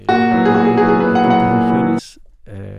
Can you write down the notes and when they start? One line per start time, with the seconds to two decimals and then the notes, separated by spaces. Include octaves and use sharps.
0.09 A#2 F#4
0.31 F#3 B3 E4
0.45 G#4
0.54 A#2 F#4
0.65 G#4
0.77 F#3 B3 E4 G#4
0.89 G#4
1.00 A#2 B4
1.15 F#5
1.23 F#3 B3 E4
1.30 F#5
1.46 A#2
1.69 F#3 B3 E4